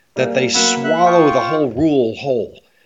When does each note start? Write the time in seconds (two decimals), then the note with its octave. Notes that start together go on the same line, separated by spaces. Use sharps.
0.16 G3 A#3 G#4
0.55 F#3 A#3 B3 F#5 B5 E6
0.84 E5 F#6
1.06 F4 G5 C6 C#6 D#6 F6